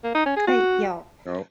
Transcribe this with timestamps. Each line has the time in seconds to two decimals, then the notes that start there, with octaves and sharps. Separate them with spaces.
0.04 A#3
0.15 D#4
0.26 C#4
0.36 G#4
0.47 F#4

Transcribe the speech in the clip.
哎，有。有。